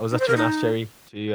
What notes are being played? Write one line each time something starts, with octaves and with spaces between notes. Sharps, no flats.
D#4
C5
A#4
D#4